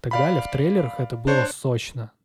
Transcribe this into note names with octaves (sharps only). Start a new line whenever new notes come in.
D5 F5 B5
D4 C5 C#5